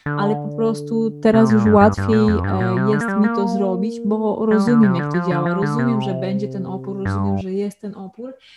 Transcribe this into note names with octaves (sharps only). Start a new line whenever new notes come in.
D3
C3
A#2
G2
G2
G2
A#2
F2
G2
A#2
C3
D3
A#3
G3
A#3
G3
D3
C3
D3
F3
D3
F3
D3
C3
G2